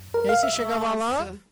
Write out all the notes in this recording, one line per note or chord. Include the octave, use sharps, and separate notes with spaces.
A#4
F5
E5
E5